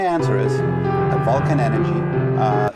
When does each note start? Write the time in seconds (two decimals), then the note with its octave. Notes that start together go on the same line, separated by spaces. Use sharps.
0.19 C3 B4
0.45 G#4
0.58 F2
0.72 G#4
0.84 G4
0.96 G1
1.10 G4
1.36 G1
1.74 F3
2.13 C3
2.51 G#4